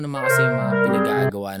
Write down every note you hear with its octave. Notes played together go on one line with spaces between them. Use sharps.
C#5
C5
C3 A#4
C5
G3
A#4
C4 G4
G#4
C3